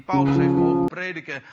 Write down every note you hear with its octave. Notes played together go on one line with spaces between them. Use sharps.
C#3
F3
F3